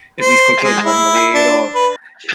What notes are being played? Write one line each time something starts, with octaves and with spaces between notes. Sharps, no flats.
C5
G#3
E4
D4
B4